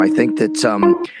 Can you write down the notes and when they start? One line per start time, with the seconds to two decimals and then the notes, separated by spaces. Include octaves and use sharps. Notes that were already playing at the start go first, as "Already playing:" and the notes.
Already playing: D#4
0.83 F4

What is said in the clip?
I think that um,